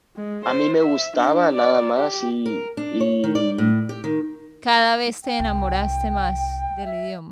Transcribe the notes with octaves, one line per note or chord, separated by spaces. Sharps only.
G#3
C5
E5
D4
D5
G4
A#4
D4
C#5
D#3
D5
A2
G4
D#3
G5
C2
E5